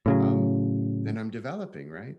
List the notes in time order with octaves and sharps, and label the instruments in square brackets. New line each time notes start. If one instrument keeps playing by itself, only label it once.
[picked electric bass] A2 C#3 F#3